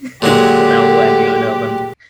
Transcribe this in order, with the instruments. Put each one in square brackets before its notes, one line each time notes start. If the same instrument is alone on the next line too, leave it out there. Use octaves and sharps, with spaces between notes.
[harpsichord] A#2 F#3 G#3 [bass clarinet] D3 [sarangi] G4